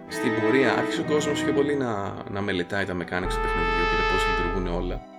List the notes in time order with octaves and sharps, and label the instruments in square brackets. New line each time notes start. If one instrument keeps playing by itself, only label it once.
[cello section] D#4 E4 G#4 A4
F2 B2 D#3 F3 D#4
[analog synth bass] E1 [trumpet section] G#4 A4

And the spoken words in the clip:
Στην πορεία άρχισε ο κόσμος πιο πολύ να, να μελετάει τα mechanics του παιχνιδιού και το πώς λειτουργούν όλα.